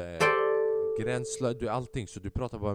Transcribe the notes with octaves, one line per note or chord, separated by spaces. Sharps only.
G4 A4 C5 D5 G5